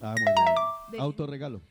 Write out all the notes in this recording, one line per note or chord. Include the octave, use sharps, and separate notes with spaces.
A#6
E5
A#5
E5
D6